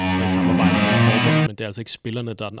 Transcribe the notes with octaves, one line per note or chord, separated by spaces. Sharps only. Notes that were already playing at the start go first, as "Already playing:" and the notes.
Already playing: F#2
F2
F#2
G#2
A#2
B2
D#3